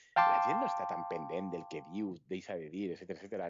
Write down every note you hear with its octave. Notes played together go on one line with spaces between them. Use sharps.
F5 G5 A5 C6 D6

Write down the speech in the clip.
la gent no està tan pendent del que diu, deixa de dir, etc etc.